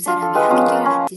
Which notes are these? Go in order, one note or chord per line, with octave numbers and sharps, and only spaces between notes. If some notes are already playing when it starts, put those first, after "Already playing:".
D4 F4 F5
A4
G3 G#3 B4 F5
F3 C#4 F5
A#3
C#4